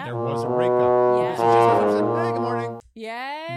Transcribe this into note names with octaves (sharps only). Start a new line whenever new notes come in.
A#2
B2
A#2
G#2
A#2
A#2